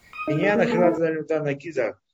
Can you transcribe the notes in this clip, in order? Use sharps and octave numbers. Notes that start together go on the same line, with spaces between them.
D#6
D#4
A4
A#3
A4
E4